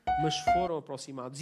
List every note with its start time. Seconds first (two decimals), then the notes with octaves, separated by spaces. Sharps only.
0.07 F#5
0.47 F5